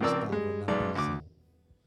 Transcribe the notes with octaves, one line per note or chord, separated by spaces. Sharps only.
C#2 F3 C4 A#4 D5 E6
G3 G#3
B1 G#2 D5
D2 D6